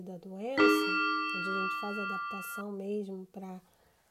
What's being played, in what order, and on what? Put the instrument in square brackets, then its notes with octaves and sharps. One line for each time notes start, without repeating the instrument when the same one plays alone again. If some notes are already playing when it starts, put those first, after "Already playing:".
[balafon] D#4 G#4 [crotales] D6 F6 B6